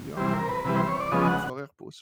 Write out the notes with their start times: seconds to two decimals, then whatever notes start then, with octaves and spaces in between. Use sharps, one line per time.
0.17 C3 E3 G3 C5
0.33 A#4
0.48 B4
0.64 C3 E3 G3 B4
0.76 C5
0.88 C#5
1.00 D5
1.12 C#3 F3 G#3 B3 D#5
1.27 F#5